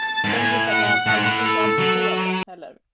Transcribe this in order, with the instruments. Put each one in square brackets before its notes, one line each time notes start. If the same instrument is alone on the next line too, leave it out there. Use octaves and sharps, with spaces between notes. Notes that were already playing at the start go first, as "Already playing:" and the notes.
Already playing: [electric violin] A5
[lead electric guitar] G#2
[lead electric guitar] A2 [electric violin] G#5
[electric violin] F#5
[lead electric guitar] A2
G#2
A2
[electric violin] A4
[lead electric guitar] F#3